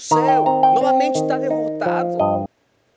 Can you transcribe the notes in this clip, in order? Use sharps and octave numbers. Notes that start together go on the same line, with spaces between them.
D#3 A#5
G5
C4 A#5
G5
C4
D#3
D#4
F3
G2 D#5